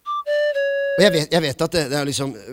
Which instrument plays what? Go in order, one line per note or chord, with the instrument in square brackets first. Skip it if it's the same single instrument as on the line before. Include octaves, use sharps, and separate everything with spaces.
[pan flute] D6
D5
C#5